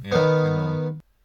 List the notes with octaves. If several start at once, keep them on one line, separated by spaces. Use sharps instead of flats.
D#3 B3